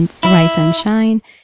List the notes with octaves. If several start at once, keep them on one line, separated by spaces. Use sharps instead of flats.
E4